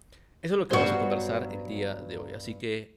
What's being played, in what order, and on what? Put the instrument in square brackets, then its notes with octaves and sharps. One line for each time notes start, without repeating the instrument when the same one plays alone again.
[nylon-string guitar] G2 B3 C5 [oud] F#3 F#4